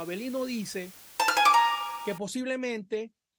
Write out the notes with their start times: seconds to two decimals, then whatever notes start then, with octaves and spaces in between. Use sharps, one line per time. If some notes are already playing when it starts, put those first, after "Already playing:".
1.20 A5
1.28 F6
1.37 G#5
1.45 D6
1.54 A#5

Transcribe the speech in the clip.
Abelino dice que posiblemente